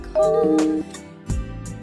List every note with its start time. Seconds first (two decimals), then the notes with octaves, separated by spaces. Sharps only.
0.15 D#5
0.25 A4
0.34 A#4
0.44 D#4